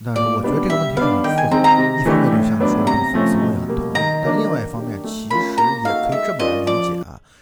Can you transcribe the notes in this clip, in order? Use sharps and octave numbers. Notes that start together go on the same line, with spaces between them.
A#2 D5
G3 B3 D4
G3 E5
B3 D4 F5
D#3 G5
G#5
G#3 C4 D#4 A#5
A#5
C3
E3 A3 D4 G4
A2
F#3 B3 D4
C3 A#5
F3 A3 C#4
B2
G3 A#3
D#3 A#5
F#3 A#3 D4
A#3
D4 G4
A3
C#4 F4 A#4 B5
A#3 A#5
D#4 F#4 A4 F5
G#3 E5
C#4 F4 A#4 D5 D#5
F3 D5